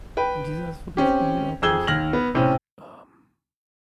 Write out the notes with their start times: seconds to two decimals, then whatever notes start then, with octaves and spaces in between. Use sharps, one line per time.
0.17 B4 G5
0.97 C4 C#4 G4
1.62 F2 G#4 E6 G#6 G7
1.87 D#2 F6 A#6 F#7
2.13 B3
2.34 A2 C3 C4 C#4